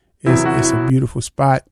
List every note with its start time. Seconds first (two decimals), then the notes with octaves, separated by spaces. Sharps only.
0.26 E2 C3 F#3 E4
0.45 F#4
0.64 E4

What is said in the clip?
It's it's a beautiful spot.